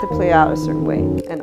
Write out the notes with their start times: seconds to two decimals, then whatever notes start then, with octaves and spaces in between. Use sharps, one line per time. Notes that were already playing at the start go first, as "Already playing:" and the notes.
Already playing: B5
0.10 D#2
0.28 D#3
0.44 D#3
0.62 D#3
0.79 D#3
0.96 F#2